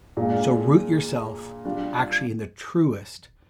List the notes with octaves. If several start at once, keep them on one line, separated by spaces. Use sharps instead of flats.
A#2 G#3 D4 F4
G3 D4 F4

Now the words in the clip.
So root yourself actually in the truest